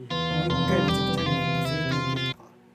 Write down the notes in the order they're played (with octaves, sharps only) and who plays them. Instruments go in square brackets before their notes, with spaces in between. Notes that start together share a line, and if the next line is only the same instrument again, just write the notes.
[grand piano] E2 [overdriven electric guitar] F4
[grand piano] E2
[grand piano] F1 [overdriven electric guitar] F4
[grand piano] G3
[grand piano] F1 [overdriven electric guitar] G4
[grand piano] E2
[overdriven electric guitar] G4
[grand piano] C3 [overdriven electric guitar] F4
[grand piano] E2
[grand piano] E2 [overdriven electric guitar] E4
[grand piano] C3
[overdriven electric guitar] F4
[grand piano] C3
[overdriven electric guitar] F4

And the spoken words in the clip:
もう一回めちゃくちゃになった生態系とか